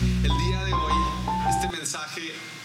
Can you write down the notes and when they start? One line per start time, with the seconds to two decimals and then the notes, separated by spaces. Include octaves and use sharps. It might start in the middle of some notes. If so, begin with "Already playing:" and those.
Already playing: B1 B2 F#3
0.30 B5
0.72 C6
0.90 C6
1.28 A5
1.45 G5